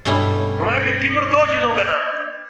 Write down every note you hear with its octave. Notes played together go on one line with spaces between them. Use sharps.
G2 B2 A3 C#4 E4 G4